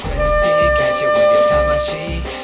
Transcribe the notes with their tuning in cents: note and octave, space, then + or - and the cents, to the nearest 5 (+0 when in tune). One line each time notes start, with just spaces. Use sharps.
D5 +30